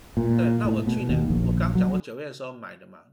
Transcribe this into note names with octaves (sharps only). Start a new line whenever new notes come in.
A#2
A2
B2
D#2
A#1
F#3